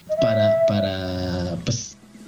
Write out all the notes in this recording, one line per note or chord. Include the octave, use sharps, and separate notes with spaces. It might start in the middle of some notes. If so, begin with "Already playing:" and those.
D#5
E5